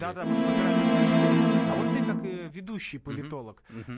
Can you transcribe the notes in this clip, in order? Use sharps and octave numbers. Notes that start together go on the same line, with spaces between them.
E3 F3 A3 A#3 C4 E4